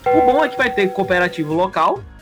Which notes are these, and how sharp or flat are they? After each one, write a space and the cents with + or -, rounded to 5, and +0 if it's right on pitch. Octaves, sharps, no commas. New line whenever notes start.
B4 +0 G5 -40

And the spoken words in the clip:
O bom é que vai ter cooperativo local